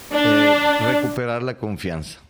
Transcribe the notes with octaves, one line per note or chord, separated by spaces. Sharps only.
D4